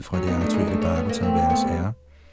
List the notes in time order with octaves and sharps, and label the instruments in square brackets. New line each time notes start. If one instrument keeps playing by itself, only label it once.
[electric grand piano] F#3 [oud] C#4
[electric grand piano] B3 [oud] D#4
[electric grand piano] A3 [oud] D4
[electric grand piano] G#3 [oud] D#4
[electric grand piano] A3 [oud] D4
[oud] C#4
B3
A#3
[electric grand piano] A3 [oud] C4
[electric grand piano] A#3
[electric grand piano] A3 [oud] B3
[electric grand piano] G3